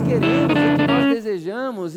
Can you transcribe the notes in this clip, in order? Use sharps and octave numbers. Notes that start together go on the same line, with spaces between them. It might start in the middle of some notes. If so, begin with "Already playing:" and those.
Already playing: F2 C#3 E3 A3
E4
D#4
D4
D4
C#4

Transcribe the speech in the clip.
queremos, o que nós desejamos